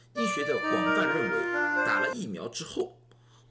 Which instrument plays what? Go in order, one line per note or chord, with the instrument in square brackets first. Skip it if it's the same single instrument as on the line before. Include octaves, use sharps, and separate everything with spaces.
[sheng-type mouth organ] D5
D5
D#4
A#4
F4
F4
D4
C5